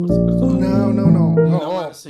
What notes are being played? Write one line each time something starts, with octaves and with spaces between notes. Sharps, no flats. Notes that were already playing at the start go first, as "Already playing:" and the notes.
Already playing: F3
A#1 D5
C4
A2
E3
A#4